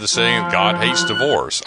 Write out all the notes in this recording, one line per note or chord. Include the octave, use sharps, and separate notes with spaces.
F3
F#6